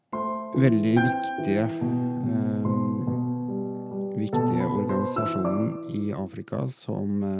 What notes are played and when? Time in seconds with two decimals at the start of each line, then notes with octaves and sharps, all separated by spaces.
0.12 A3 C5 C6
0.54 E3
0.96 C4 G5 G6
1.38 E3
1.81 B2
2.23 B2
2.65 B2 C5 C6
3.07 B2
3.48 G3
3.91 G3
4.33 B2 A4 A5
4.60 B4 B5
4.75 B3
4.89 C5 C6
5.16 E3 E5 E6
5.44 D5 D6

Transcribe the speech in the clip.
veldig viktige eh, viktige organisasjonen i Afrika som